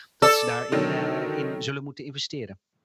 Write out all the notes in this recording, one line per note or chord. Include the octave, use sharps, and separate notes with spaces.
A4 D5
D3 D#3 F#3